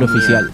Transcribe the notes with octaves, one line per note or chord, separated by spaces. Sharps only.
F6
G6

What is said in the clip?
mierda. oficial.